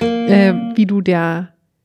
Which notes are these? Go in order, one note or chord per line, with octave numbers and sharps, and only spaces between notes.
A#3